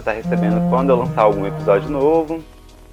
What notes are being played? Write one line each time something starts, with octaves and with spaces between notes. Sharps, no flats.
F3
D#3